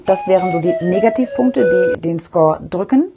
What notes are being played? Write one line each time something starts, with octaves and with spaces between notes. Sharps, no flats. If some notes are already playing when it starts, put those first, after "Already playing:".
G#5
F#5
E5
D#5
E5
D#5
C#5
B4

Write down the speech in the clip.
Das wären so die Negativpunkte, die den Score drücken.